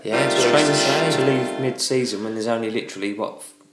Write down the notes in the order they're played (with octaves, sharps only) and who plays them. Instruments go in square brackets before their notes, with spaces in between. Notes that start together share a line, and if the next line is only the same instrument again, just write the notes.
[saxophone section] D#3 G3 A3 C4 F4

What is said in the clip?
Yeah, that's what I was to say. to leave mid-season when there's only literally what